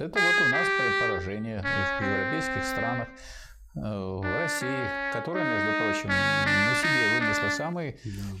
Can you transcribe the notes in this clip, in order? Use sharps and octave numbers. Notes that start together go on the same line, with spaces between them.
G#4
G4
C#4
C4
D4
C#4
D#4
C#4
D4
D#4
D4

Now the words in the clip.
Это вот у нас поражение в европейских странах в России, которая, между прочим, на себе вынесла самую да.